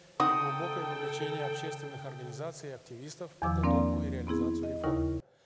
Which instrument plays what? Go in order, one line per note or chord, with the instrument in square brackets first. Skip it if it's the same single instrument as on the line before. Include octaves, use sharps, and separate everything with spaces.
[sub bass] C#3 [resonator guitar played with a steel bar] C4 D#4 F#5 [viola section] A4 G5 [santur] D#6
[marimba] E2 D#3 F3 D6 E6
A#3 C4 D4 A#4 D5 F5
B3 C4 E4 G#4
D#5
D#2 C#3 D#4 E4 A#4 C#6